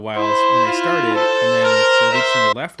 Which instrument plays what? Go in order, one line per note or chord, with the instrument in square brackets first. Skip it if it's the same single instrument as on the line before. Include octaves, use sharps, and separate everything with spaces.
[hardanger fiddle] E4 [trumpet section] C5
[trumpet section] F4
[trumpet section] A4 [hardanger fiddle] C5
[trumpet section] A#4
[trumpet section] C5 [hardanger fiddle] E5